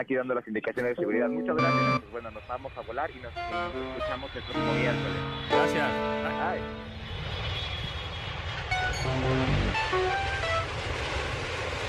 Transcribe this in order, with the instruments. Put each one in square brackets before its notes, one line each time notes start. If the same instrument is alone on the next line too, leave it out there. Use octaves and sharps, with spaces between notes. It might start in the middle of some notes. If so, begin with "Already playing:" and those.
[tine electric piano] F4 C5
B3 A4 C#5
[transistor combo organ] C3 D5 D6
[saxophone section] F4
F3
C3
D#5
[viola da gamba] C#3 A3 A#4 [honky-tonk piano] D#4
[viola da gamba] A3 [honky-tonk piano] D4 A4 B4
[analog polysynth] F#5
C#7
C3
C3
G1
A5
F#4
G5
E5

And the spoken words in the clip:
aquí dando las indicaciones de seguridad. Muchas gracias y pues bueno, nos vamos a volar y nos, y nos escuchamos el próximo miércoles. Gracias. Bye.